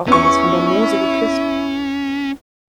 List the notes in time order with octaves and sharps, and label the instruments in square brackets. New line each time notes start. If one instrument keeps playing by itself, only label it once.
[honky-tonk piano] E2 C#6 [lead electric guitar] C#4 [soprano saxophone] E4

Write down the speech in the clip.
auch, man ist von der Muse geküsst.